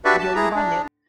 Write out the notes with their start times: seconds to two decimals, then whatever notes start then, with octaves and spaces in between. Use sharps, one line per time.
0.05 D4 F#4 G4 B4 D5 E5
0.19 A5
0.36 E4 G#4 A#5
0.55 D4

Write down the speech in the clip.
一九一八年，